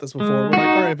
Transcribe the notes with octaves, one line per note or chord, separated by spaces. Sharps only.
G#3
D#4 F#4